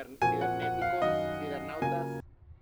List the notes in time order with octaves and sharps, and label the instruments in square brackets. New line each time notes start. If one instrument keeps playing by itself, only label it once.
[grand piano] A#2 F3 C4 F#4 A#4 [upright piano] G#5
[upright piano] F#5
F#5
F5
[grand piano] F#2 D#3 F#3 [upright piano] D#5
[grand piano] C#3 F#3 A#3 F4 [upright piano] G#5